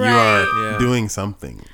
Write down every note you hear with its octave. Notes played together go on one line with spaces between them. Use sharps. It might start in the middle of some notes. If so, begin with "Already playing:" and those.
D#6
D6
D7
G6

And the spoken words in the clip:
are Yeah. doing something.